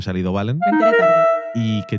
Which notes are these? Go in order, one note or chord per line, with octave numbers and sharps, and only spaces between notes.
F5
D#4
E5
A#4
E5